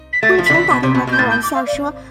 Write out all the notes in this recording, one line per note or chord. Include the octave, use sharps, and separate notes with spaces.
B6
A3 A6
F3
D3 B6
E3
B2
C3
B2
B2
G6
A2 A6
G6
D6
F5
D5